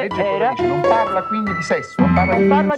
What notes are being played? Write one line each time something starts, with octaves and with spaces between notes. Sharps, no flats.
B5
F4
C#5
E6
B6
F2
C#7
G3